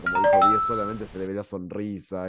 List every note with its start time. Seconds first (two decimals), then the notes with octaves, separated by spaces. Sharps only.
0.06 F6
0.15 A#5
0.24 D5
0.33 G5
0.42 E6